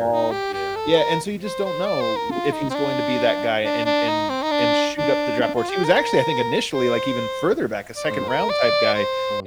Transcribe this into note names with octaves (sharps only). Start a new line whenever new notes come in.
D#4
G4
G4
A4
A#4
C5
C5
D5
C5
A#4
F4
D#4
C4
D4
D4
D4
D#4
C4
D#4
D4
D4
D4
F4
G4
A#4
C5
D5
C5
A#4
D5
C5